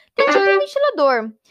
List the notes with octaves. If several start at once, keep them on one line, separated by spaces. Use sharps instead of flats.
C#5
D4
G4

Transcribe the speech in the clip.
tem tipo um ventilador